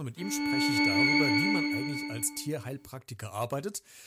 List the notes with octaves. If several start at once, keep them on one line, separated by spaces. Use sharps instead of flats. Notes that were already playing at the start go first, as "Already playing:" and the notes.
D4 C#7